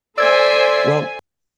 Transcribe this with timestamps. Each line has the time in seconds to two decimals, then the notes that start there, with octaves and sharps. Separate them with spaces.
0.18 A4 C5 D5 E5 G#5 E6 G#6